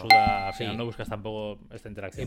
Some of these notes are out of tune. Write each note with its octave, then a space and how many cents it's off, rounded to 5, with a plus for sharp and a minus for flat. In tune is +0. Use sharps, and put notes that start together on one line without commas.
G5 -15